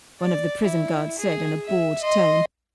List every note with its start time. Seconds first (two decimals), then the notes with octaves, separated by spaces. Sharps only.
0.20 D5
0.62 E4
1.19 G#4
1.65 E5
2.01 D#5 C6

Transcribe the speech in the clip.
one of the prison guards said in a bored tone.